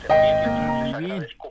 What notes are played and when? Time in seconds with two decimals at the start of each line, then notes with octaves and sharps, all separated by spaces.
0.10 G#1 D#5 G5
0.45 A#3
0.68 A#5